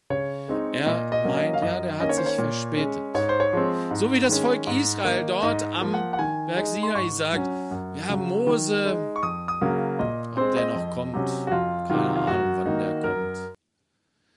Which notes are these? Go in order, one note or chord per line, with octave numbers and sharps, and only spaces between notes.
C#3 C#5
G#3 C4 D#4
A#2 D#5
D#5
F#3 A#3 C#4
D#5
F5
F#2 D#5
D#3 A#3 C#4 D#5
C#5
C5
C#5
A#2
G#3 C#4
G#2 C#5
C5
C#5
F3 G#3 C4
G#2
D#3 G#3 C#4
G#2
D#3 A#3 D#4
G#2 D#5
F3 A#3
F#5
F#5
D#3 G#5
G#3 D#4
C6
G#2 C#6
F#3 C#4
F#2
C#3 F#3
D#3
G#3 D#4
C#6
F2 D#6
D#6
C#3 F#3 A#3
A#2 D#5
G#3 C4 C5
D#5
F2
C3 F#3 C#4
F#4
F2 F4
C3 D#3 F#3 F4
F4
F#2 F#4
D#3 A#3 D#4
F#2 A#4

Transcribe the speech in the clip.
Er meint, ja, der hat sich verspätet. So wie das Volk Israel dort am Berg Sinai sagt, ja, Mose, ob der noch kommt, keine Ahnung, wann der kommt.